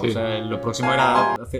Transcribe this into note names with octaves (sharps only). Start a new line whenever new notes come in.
A#2
C#4
A#3 F5 G#5
G5 A#5
G3 G#5 C6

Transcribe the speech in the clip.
Sí. O sea, lo próximo era